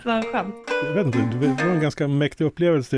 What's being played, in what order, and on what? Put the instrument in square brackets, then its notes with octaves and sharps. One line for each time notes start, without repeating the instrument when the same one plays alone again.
[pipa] A#3
D4 G4 B4
[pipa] D3 [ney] C4
[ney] C4
[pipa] F3 A#3 D#4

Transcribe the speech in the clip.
Vad skönt. jag vet inte, det var en ganska mäktig upplevelse.